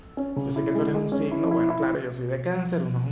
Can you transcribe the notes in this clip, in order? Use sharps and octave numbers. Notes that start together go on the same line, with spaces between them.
C#4
C#3
E4
G#3
G#3
C#4
E4
E4
E4